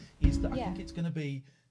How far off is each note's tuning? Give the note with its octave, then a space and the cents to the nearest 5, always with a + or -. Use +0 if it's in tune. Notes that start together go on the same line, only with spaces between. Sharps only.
C#4 +0 E4 +0